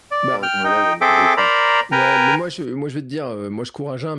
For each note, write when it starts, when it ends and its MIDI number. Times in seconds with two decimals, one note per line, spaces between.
0.11 0.36 74
0.43 0.64 79
0.43 0.64 89
0.64 0.93 63
0.64 0.93 79
1.01 1.34 60
1.01 1.34 68
1.01 1.34 69
1.01 1.34 76
1.01 1.34 79
1.01 1.34 86
1.37 1.80 70
1.37 1.80 72
1.37 1.80 74
1.37 1.80 82
1.37 1.80 83
1.92 2.35 70
1.92 2.35 71
1.92 2.35 79
1.92 2.35 80
1.92 2.35 82